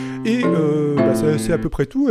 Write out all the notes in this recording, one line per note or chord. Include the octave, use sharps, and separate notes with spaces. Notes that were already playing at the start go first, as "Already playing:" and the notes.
Already playing: C3
F3 C4 E4 A4 D5
A2 C4 F4 C5 E5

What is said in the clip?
Et euh, bah, c'est à peu près tout.